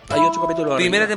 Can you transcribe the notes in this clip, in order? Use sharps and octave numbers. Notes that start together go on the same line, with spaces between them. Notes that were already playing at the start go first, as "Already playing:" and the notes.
E4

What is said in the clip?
Hay ocho capítulos Primera arriba.